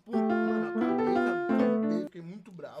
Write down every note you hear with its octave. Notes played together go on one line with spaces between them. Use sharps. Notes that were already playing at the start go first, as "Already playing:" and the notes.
A3 G4
F4
F4
A3
B3 E4
G4
A4
G4
F4
A3 C4
B3
D4